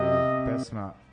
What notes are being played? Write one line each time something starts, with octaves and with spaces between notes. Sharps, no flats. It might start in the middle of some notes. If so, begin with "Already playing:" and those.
Already playing: C3 D#5